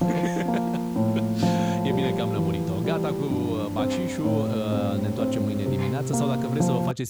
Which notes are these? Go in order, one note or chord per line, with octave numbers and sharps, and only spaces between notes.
F3
A#3
A2
F3
G3
E3
G3
G2
C4
A2
C4
C4
C3
A#3
F3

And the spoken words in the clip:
De... E bine că am lămurit-o. Gata cu uh, bacșișul, uh, ne întoarcem mâine dimineață sau dacă vreți să vă faceți